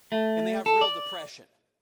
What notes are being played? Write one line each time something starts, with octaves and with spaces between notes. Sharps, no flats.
A3
A4
D5